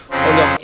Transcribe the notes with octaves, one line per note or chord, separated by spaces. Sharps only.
F2 C#3 F3 C4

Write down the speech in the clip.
und auf